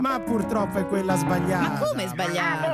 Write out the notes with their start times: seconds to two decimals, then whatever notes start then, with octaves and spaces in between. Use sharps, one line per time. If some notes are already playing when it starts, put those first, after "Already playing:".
0.10 E4 C#5
0.27 G#2
0.43 C#4
0.59 B1
0.76 C#4 B4
0.93 F#3
1.10 C#3 A5
1.27 D#2
1.44 C#3
1.61 G#3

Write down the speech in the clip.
Ma purtroppo è quella sbagliata. Ma come sbagliata?